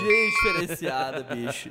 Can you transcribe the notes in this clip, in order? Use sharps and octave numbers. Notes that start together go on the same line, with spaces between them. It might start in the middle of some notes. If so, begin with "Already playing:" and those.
Already playing: C#6
C7 D7
C#6 F6 C7 D7